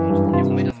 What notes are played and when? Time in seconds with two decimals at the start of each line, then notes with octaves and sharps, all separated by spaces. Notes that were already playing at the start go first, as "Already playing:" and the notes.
Already playing: F#2 E3
0.10 G2
0.33 C3 F4